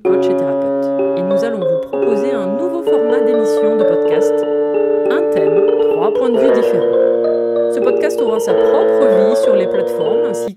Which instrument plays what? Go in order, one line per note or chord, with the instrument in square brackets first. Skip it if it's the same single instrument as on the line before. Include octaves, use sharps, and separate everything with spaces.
[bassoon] C#3 [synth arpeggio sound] F#4
[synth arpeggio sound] G4
C#5
C5
[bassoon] C#3 [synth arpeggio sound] G#4
[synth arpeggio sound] G4
G#4
[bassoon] D3 [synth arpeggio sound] A4
[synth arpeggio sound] A#4
D5
D5
C#5
A4
A#4
A4
G#4
G4
G4
G#4
G4
A#4
A4
G#4
A4
B4
A#4
[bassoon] C3 [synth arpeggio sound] A4
[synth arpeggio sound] A#4
[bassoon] B2
[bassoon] A#2 [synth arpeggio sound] B4
[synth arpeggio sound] B4
C5
D#5
D5
G4
G#4
A#4
A4
A#4
[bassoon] A2 [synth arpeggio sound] B4
[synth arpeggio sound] A#4
B4
B4
C#5
C5
C#5
[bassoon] A#2 [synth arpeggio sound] C5
[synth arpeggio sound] B4
A#4
A4